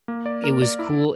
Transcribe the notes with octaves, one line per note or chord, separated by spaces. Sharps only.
A#3
D5
A#4
D5
E4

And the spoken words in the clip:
it was cool.